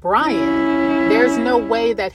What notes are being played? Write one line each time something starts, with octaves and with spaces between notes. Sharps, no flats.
C#4 E4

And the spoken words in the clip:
Brian? There's no way that